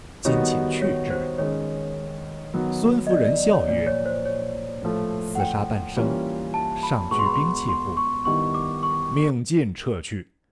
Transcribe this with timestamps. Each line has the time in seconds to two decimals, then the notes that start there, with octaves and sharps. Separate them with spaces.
0.25 D#3 G3 B3 D#4 F#4 C#5
0.82 C#5
1.10 C5
1.38 D#3 G#3 C#4 C#5
2.54 D#3 F#3 B3
3.07 D#5
3.11 D5
3.25 D5
3.44 D5
3.53 C#5
3.68 A#2 F3 A#3 D5
3.87 C#5
4.06 C5
4.26 C#5
4.82 A2 F3 A3
5.35 F#5
5.40 G5
5.96 E3 G3 A#3 C#4 F4
6.54 A5
6.83 B5
7.11 B2 G#3 B3 C#6
7.19 C6
7.26 B5
7.34 C6
7.69 C6
7.97 C#6
8.25 D#3 G3 B3 E4 C#6
8.54 D6
8.83 C#6